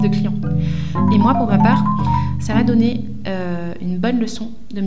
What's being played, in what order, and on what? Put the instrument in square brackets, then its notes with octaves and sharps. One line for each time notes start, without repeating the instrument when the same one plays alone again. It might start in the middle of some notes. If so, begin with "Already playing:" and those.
Already playing: [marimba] C3 E3 G#3 B5
E2 C#3 E3
G2 D#3 G3 B3 C6
B5
A#5
F5
C3 E3 G#3
A5
B5
C6
E2 C3 D#3 B5
A#5
B5
B2 G#3 C#4